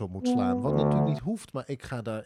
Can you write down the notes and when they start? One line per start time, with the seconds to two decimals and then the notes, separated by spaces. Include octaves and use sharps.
0.23 B3
0.64 D2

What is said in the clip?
op moet slaan. Wat natuurlijk niet hoeft, maar ik ga daar.